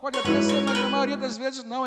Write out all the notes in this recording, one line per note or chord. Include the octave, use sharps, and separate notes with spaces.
C#5
G#2 F#3 C#4 E4 B4
C#5
A#4
B4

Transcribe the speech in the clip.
Pode até ser, mas na maioria das vezes não.